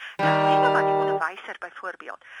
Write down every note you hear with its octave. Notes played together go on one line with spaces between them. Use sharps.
D#3 G3